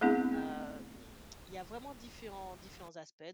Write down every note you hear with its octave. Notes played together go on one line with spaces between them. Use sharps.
A3 B3 C4 D4 E4 G#4